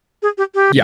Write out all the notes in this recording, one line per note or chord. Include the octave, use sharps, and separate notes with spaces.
G#4
G4
G4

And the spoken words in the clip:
Yeah.